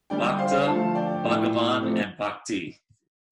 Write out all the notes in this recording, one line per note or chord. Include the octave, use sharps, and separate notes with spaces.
D3 G3 D5 G5
C5 F5
D3 F3 A3 F5 A5
D5 G5
A2 A3
C3 F3 A3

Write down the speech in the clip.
Bhakta, Bhagavan, and Bhakti,